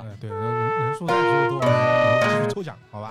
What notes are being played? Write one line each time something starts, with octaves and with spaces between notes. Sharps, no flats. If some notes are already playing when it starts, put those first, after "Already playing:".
A4
F4 A#4
B2 D4 D#5
A#2 G#3